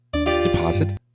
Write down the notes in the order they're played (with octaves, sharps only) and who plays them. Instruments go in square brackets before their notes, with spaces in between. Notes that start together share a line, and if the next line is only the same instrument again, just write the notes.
[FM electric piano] D#2 D4 [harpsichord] D5
[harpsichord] F4 G4 D5
[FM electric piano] G2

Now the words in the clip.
Deposit.